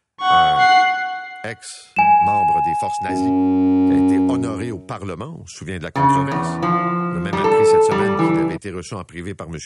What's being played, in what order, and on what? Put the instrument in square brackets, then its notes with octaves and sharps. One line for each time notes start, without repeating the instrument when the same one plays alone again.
[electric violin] F#5 C#6
F#5 C7
[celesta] G#5 E7
[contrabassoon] F#2
[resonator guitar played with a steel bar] C#3
E2
F3
G3
A4
G3
E3